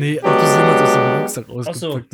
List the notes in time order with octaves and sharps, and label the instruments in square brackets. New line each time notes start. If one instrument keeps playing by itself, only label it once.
[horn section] F#3 G#3 B3 D4 G4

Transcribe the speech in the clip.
Nee, ob du es jemals aus dem Rucksack ausgepackt Achso, hast.